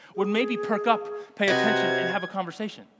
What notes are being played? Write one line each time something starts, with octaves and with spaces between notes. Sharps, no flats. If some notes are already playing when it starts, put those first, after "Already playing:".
G#4
C3 F#4 B4 D#5 G#6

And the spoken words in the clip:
would maybe perk up, pay attention, and have a conversation.